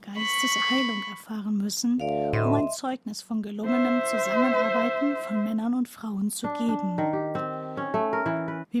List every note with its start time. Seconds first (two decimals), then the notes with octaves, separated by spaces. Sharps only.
0.17 B5 C#6
2.00 D2 D5 F5
2.33 A2 D#5 E5 C6
3.66 C5 E5
6.44 D4
6.69 D4
6.98 D#3
7.13 G4
7.35 C4
7.77 C#4
7.94 A3
8.13 A#4
8.26 E3
8.48 B4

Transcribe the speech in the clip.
Geistes Heilung erfahren müssen, um ein Zeugnis von gelungenem Zusammenarbeiten von Männern und Frauen zu geben. Wie